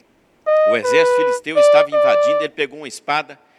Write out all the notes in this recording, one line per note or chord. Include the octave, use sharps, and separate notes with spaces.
D#5
B4
D5
D5